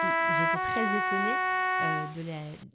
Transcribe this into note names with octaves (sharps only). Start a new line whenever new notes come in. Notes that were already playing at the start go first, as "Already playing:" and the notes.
Already playing: E4
F#4